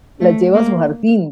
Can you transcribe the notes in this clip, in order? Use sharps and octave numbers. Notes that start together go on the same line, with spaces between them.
A3
A#3